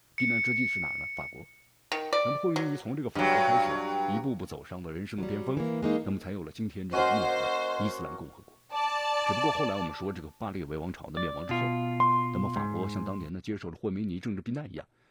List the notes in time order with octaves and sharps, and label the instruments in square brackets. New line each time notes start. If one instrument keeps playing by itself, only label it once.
[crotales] C#7
[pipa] D#3
D5
F#3
[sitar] G2 F#3
[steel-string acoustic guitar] F#3 G3
E3 A#3
G#3 A#3 D#4
[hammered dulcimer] A#3 C#4 F#4 [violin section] C5 [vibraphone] D#5 F#5
[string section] D5 A5
[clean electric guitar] D5
B2 F4
[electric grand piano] C6
[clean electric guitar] G#2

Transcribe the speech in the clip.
避难之地是哪儿呢？法国。那么霍梅尼从这个法国开始啊，一步步走上了人生的巅峰，那么才有了今天这个伊朗的伊斯兰共和国。只不过后来我们说这个巴列维王朝的灭亡之后。那么法国像当年呢接受了霍梅尼政治避难一样，